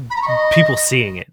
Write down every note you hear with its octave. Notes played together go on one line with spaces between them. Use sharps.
B5
A#5
C#6
D#5